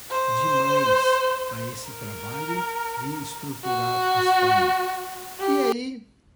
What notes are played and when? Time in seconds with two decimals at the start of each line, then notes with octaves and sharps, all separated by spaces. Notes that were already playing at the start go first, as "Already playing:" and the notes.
0.11 C5
1.87 A#4
3.64 F#4
5.39 G4